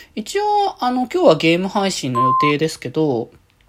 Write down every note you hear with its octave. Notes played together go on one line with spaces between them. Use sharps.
C6